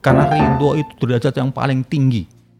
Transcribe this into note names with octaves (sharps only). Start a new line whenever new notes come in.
E1 D2 C3 F3 D5
E5
F5
G5
E1 D2 C3 A5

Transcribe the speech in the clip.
Karena ridho itu derajat yang paling tinggi.